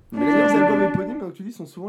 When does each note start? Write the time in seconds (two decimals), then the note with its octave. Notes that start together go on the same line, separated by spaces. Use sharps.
0.18 D4